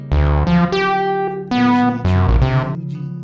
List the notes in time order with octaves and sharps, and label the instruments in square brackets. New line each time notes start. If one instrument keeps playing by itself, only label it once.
[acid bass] D2
F3
G4
B3
F#2
A#1
C3